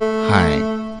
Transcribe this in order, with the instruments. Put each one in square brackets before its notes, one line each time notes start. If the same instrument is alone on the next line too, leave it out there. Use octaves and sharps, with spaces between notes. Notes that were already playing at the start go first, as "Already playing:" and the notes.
Already playing: [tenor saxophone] A3